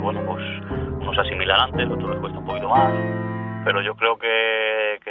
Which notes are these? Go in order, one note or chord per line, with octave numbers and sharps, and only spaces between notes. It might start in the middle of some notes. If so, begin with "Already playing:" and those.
Already playing: G2 E3 G#3
C5
C#5
E1 D2 C3
C5
B4
G1 F#2 D#3 F#3 A#4
B4
C5
D#5
A2 F3 A3 C4 D#5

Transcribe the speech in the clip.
bueno, pues unos asimilan antes, otros les cuesta un poquito más, pero yo creo que, que